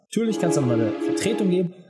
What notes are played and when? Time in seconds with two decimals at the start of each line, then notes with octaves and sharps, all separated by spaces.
0.21 C#4 D4 E4 F4 G#4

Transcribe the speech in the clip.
Natürlich kannst du nochmal eine Vertretung geben,